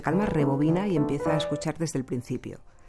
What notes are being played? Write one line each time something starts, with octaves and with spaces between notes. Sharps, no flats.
D2 B4
D3 A3
D2
D3 A3
B4
E3 D5